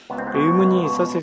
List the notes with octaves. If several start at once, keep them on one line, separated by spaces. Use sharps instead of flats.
C#2 B3
C4
B3
B2
C#2
B2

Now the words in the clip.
의문이 있었을